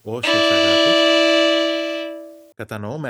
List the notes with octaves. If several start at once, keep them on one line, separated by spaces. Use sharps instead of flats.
E4 D5